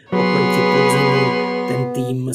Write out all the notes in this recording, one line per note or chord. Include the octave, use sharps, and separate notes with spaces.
F#3 B3 G#4 B4 C#5 C6